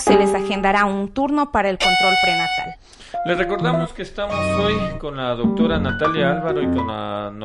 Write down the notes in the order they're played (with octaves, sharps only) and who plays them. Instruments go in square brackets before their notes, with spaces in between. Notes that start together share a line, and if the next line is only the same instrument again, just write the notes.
[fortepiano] G3 G#4
[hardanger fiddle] F#5
[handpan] F5
F4
E3
E5
[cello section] F#2 C3 D#3 [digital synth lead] D#5 [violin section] C#6 D#6
[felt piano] G3
G3
F#1
F#6
D6
F3
F5
F#4
F2
B5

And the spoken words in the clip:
se les agendará un turno para el control prenatal. Les recordamos que estamos hoy con la doctora Natalia Álvaro y con la